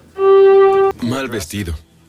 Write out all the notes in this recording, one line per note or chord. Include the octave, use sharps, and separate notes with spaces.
G4